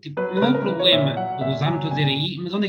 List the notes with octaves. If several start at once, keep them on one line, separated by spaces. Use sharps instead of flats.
F#3 B4
B4
C#3 A#4
A#4
E3 B4
C#5
A#2 E5
F#3 F#5
A#2 E5
F#3 G#5
A#2 G#5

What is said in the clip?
Tipo, não é o problema de gozar, não estou a dizer aí, mas onde é